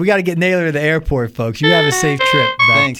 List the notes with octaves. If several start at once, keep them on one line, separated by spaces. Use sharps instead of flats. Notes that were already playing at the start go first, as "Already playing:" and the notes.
A4
F#4
C5
C#6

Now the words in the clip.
We got to get Naylor to the airport, folks. You have a safe trip back Thanks.